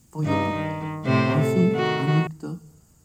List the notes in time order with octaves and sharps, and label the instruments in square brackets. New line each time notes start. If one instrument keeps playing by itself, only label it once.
[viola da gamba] G2 D#4
D#3
A2 C3 C5
A4
D#3 F#4